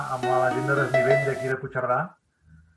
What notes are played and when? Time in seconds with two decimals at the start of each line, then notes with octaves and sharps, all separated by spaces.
0.23 F#4
0.51 D#4
0.77 E4
0.94 E5
1.10 E5